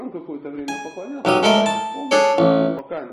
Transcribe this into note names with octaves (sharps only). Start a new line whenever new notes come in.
G#5
B1 F#3 G3 D#6
G#3 A3 A4 A#4 D#5
A5
D4 G#4 A4 C#5
A1